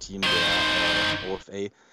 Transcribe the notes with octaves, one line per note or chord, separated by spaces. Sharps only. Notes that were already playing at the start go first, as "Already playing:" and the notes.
D#3 C5